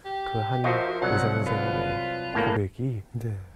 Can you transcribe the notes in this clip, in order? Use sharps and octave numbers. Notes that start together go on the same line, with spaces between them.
G4
F3 F#4 A#4 C5 D#5 E5
C2 F#3 F#5
F4 B4
E2 A2 A#3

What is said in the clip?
그 한 의사 선생님의 고백이 네.